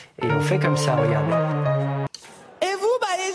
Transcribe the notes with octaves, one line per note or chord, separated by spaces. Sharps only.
A4
D3 A#4
C5
C#5
E3
D#5
D#3
D3
C#3 D#5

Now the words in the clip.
Et ils l'ont fait comme ça, regardez. Et vous, bah,